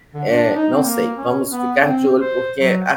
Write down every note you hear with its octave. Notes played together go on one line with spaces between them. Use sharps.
D3
D4
D#4
C4
A#3
C#4
B3
C4
C5
F#3